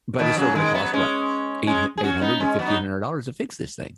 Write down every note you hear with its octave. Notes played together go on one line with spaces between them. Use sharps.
B2 D#3
C#3 F#3
D#3 G#3
F#3 B3
B3
G#3 C#4
G#3 C#4
G#4
C#4 F#4
B3 D#4
G#3 C#4
F#3 B3
D#4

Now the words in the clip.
But it's still going to cost what eight eight hundred to fifteen hundred dollars to fix this thing.